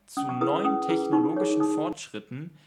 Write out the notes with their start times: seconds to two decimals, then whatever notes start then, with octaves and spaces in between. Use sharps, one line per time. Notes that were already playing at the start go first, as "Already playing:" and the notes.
0.17 C#4 D#6
0.29 C#6
0.41 E4 G#4 B4 D#6
0.65 C#4 D#6
0.89 E4 G#4 B4
1.13 D#4 C#6
1.36 G#4 C#5 C#6
1.60 D#4 D#6